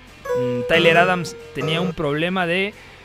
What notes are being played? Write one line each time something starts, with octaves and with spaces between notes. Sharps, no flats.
C#5
B4
G2 D#3 G3 A#3 A#4
B4
A#4
G2 D#3 G3 A#3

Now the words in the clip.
Mm, Tyler Adams tenía un problema de